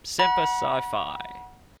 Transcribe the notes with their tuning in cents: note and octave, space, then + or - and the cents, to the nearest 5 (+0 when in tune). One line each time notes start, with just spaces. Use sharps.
F#5 +0 B5 -40